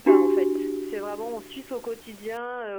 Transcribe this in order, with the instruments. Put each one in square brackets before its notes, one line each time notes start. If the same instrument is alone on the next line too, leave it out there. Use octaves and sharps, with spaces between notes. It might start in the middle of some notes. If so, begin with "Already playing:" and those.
[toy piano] D4 E4 F#4 G4